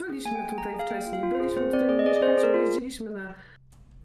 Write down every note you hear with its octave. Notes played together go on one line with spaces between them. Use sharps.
G#4
A#3 G#5
G5
A#3 G#5
G#4 A#5
G#4
F5
A#3 G5
F4
F5
F4
C5
G#4
C4 C5
C4 D5
G#4 D5
D#5
G#4 D5
D5
C4 C5
G#4
A#4
F4